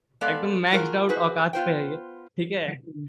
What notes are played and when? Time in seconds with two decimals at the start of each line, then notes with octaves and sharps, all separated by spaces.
0.21 G#3 B3 A4 D5 F5
0.72 A3 F4 F#4 G#4 A#4
1.09 E4 F#4 G#4 B4 C5
1.53 B3 F4 C5 G5